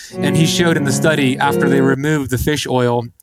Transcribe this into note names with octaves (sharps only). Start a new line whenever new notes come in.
A#2 F#3
G#2 C#3
G#2 F3 A#4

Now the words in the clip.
And he showed in the study after they removed the fish oil,